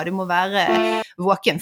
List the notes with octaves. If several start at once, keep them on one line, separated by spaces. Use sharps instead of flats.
A3 F4